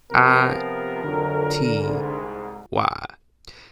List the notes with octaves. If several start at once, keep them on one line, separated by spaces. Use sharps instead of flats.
C3 F3 B3 A#4
F2 D3 F#3
C2 G#2